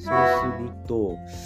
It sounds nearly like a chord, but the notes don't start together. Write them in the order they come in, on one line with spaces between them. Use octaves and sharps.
E4 F#4 B3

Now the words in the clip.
そうすると、